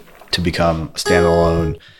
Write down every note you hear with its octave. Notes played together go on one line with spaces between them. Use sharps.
G#4